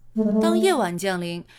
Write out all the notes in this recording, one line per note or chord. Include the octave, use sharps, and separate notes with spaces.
A3
G#3
A3